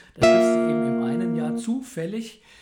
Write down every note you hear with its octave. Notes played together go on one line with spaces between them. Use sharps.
A#3 F4 E5